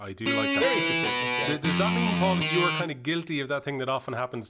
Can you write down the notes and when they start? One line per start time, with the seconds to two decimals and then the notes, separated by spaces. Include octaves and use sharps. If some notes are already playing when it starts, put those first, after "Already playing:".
0.26 C#4
0.62 E4 B4
1.05 F#4 B4
1.64 F2
2.41 D#3